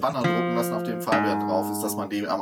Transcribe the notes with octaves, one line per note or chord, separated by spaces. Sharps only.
F3
G#2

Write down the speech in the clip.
Banner drucken lassen, auf dem Fabian drauf ist, dass man die am